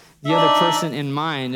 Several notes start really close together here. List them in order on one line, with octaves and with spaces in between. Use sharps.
E5 D4 D#4 D5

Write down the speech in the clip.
the other person in mind.